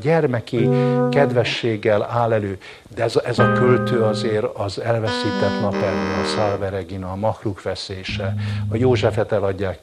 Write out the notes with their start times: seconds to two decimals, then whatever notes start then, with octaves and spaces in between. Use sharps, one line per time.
0.57 C#3 B3 G4
3.38 A#2 G#3 G4 C5 D#6 G6
5.07 B3
5.30 G3
5.73 D#2
8.08 D#2 G#2